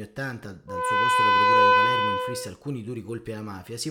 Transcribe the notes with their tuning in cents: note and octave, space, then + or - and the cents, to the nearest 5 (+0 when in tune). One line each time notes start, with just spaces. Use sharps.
B4 +35